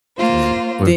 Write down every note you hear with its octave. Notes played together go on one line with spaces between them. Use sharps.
A#3 F4 C5